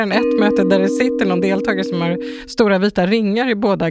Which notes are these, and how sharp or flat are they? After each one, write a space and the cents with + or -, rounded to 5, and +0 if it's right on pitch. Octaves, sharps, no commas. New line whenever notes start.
C4 +0 D#4 -45 A#4 +30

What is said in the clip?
än ett möte där det sitter någon deltagare som har stora vita ringar i båda